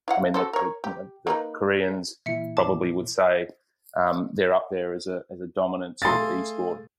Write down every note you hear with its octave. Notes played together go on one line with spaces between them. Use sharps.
E4 F5 F#5
F#4 A4 C5
A#4 C#5
G4
A#3 D#4 B4
A#2 E3 E4 E5 C#7
A5 D6
A3 G#4 F5 C6 A6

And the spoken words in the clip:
I mean, the, the you know the Koreans probably would say um, they're up there as a as a dominant sort of esport